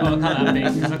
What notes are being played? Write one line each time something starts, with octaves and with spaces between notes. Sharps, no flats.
D#3
G#3 C4
D#3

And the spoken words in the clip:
got to cut that bit because I've